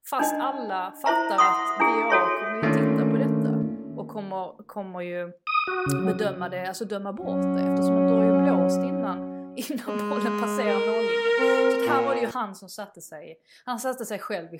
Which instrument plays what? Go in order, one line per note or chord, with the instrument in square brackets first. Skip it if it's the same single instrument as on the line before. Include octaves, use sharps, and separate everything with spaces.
[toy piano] D4 D#4 D#5
E4 C5 E5 A#5
E5 F#5 C6 C#6 D#6
D4 E4 G#4
F#4 A4 C#5 E5
[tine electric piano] D#3 A3 A#3 C#4 D4 F4
[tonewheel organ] D#6
F#4
C#3
F#3
[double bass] F#3 C#4
[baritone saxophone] G#3
[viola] A#4
[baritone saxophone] C4
A#2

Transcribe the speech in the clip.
Fast alla fattar att VAR kommer ju titta på detta och kommer, kommer ju bedöma det, alltså döma bort det eftersom att du har ju blåst innan innan bollen passerar mållinjen. Så att här var det ju han som satte sig, han satte sig själv i